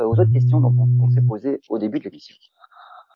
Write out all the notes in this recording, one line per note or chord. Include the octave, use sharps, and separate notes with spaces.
A2
B2